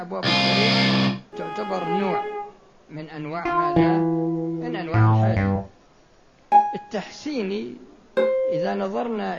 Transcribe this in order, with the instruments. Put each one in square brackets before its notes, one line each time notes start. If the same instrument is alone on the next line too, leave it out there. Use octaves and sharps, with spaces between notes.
[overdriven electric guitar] C2 F4
[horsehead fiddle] G#4
[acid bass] F4
[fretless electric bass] E3
[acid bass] A2
G2
[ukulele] G#5
C5